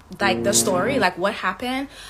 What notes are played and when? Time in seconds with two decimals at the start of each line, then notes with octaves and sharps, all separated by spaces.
0.21 F2 A#2
0.44 C#3
0.67 C3 G#3